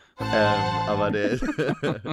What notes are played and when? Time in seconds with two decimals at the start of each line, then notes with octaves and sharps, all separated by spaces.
0.20 A1 C5 F#5 A5